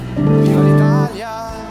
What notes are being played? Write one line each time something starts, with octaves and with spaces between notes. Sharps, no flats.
D3 G3 C4 D4 E4 D5
A3 A4
E4
G4
D3 G3 D4 D5